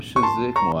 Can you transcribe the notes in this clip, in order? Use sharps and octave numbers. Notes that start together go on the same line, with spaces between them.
C#6
A5 C6
A#5 C#6